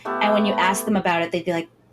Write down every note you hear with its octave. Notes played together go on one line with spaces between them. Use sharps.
A3 B3 G4 A4